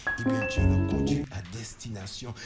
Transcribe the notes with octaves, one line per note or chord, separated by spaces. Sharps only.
G#6
C4
E7
F#1
E4
C#2
D3